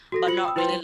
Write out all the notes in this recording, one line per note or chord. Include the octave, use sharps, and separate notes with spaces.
F#4 A4 A#6
F4 C5 B5 C#7 F#7
G5 B5 D#6 E6
E4 B4 C5 G5 C6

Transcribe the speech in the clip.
but not really mm-hmm.